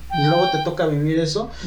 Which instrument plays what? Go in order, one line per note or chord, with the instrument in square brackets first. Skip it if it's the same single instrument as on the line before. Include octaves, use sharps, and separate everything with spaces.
[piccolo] G5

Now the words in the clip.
y luego te toca vivir eso.